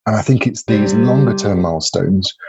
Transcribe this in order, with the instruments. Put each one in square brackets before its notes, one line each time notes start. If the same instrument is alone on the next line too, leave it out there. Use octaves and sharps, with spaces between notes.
[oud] C3 G3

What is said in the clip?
And I think it's these longer term milestones